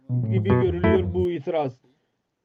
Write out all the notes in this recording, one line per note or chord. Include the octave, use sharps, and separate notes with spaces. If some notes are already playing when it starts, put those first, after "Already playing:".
B2
A2
G#2
F#2 B2
E2
F#2 A3 E4